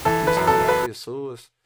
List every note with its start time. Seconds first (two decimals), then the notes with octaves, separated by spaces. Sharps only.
0.05 E3 A4
0.27 B4
0.37 F#2
0.47 A4
0.68 B4